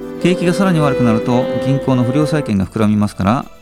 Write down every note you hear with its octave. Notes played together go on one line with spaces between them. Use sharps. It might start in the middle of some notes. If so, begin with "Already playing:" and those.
Already playing: E3 B3 D4 G4
C5
B4
C4
B3 C4 F#4 A4 C5